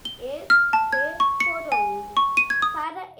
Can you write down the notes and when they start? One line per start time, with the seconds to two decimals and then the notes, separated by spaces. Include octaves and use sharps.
0.05 G7
0.50 F6
0.73 A5
0.93 G#6
1.20 C#6
1.40 C#7
1.72 G#5
2.17 C#6
2.37 D#7
2.50 G#6
2.62 D#6